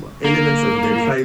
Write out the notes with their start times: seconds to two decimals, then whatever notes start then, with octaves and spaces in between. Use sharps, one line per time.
0.24 A#3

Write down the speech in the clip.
एलिमेन्ट्सहरू भेरिफाई